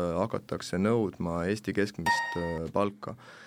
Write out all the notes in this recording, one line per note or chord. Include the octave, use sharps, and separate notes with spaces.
A#5